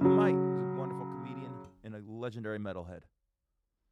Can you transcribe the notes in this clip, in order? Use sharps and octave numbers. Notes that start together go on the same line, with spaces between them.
C#3 F#3